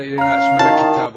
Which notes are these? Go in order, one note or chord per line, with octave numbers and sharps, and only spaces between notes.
C#4 F5 A#5 F6
D#3 E4 F#4 C#5 A5